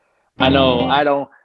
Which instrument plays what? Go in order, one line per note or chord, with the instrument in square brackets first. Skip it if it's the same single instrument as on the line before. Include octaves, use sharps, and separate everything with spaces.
[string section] F2 C3 D#3 [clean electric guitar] C#4
[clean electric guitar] C4
C4
C4